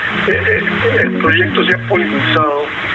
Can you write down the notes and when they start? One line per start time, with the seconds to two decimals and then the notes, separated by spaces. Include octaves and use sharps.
0.11 F3 G#3
0.33 F#2
0.56 F3 G#3
0.79 G#2 A#4
0.92 C#4
1.03 F#3 A#3 C4
1.15 C#4
1.26 G#2 C#4
1.38 F4
1.45 D#4
1.49 F#3 A#3 C#4
1.61 D#4
1.72 A#2
1.95 G#3 F4
2.04 D#4
2.13 C#4
2.19 A#2 D#4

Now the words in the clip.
eh, eh, el proyecto se ha politizado